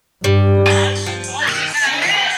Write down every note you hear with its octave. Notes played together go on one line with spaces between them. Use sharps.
G2 G3
F3
D#3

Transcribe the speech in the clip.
Warte.